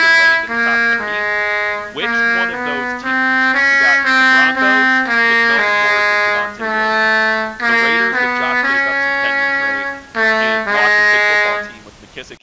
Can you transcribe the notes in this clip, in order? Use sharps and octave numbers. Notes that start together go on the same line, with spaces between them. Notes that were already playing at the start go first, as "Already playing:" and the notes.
Already playing: E4
A#3
G#3
A#3
B3
C4
C#4
C4
C4
A#3
G#3
A3
A#3
B3
C#4
A3
G#3